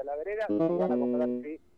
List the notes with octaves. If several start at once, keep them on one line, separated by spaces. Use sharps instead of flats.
G#2
E3
F3
F#3
B2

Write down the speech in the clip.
a la vereda, si van a comprar, si